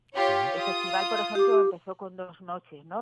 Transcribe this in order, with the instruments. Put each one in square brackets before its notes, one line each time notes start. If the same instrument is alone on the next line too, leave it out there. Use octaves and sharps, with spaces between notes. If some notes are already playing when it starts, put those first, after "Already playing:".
[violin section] F4 G4 C#5
F4 D#6
[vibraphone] G4 D6